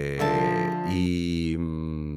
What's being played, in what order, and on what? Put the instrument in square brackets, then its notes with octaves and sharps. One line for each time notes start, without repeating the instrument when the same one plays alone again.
[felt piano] D3 [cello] F3 [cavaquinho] E5 A5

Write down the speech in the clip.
y,